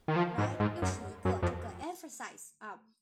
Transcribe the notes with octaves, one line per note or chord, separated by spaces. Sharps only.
D#3
F3
G#2
G#2
F#2
F#2
F2